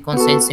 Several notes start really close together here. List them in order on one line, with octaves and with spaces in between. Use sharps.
B3 F#4 A4